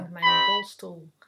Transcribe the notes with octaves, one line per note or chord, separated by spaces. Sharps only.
C4 D#4 G4 B5